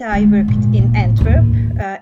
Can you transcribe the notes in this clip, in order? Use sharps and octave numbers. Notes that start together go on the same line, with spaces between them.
D3 G#3
A#2
A#3
A2
D#2 A2